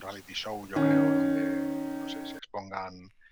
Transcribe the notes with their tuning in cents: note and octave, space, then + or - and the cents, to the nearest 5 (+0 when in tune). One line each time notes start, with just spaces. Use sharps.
D#3 -10 C#4 +0